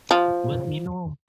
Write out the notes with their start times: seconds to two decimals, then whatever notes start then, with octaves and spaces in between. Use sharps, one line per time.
0.11 F3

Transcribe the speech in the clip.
buat minum